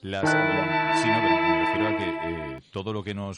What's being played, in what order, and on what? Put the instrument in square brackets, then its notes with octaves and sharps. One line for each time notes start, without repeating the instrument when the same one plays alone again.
[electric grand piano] D#3 G5 F#6 [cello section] E4 [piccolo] A5